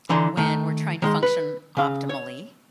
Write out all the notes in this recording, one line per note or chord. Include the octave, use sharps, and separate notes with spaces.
D3 E3 D#4 A4 C6
D#3 A3
D#3 G#3 C6
B4
C#3 F5
C#5